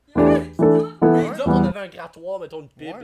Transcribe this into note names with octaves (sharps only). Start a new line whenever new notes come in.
E2 E3 A3 D4 G4
E3 A3 D4 A4
E3 B3 E4 A4
E2 E3 G3 B3